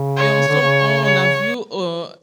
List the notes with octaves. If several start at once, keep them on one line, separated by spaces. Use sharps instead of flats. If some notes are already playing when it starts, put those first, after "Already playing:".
Already playing: C#3
C#5
D3
C#3
C#5